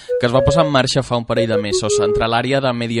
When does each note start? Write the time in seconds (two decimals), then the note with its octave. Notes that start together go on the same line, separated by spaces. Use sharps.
0.09 B4
0.34 C#5
1.36 C#5
1.53 B4
1.71 F#4
1.88 G#4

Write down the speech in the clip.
que es va posar en marxa fa un parell de mesos entre l'àrea de Medi